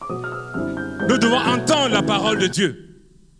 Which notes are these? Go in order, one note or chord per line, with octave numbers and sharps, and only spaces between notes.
D6
B2 F#3 B3 D#6
F6
E6
F#2 D3 G3 C4 E4 F6
G6
G#2 E3 G3 G6
F#6
G6
G#6
B2 F#3 A3
D2 C#3 E3
F#6
A#2 G3 G6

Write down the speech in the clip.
Nous devons entendre la parole de Dieu.